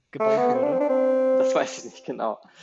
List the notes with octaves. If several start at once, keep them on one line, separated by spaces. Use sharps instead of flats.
A3
B3
C4
D4
C4
D4
C4